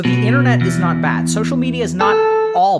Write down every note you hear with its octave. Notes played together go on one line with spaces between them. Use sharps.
B2
E2
A4